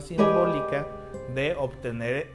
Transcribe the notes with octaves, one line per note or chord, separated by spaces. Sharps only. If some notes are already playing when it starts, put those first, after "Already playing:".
G4 G#4 B4 D5 D#5 G#5